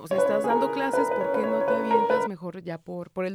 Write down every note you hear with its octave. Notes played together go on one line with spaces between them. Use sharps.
C#5
B4
C#5
G#4
A#4
B4
A#4
B4
C#5
B4
C#5
C#5
B4
A#4
B4